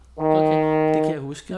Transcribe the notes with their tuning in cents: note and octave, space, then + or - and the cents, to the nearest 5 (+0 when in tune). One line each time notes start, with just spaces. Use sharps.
D#3 +0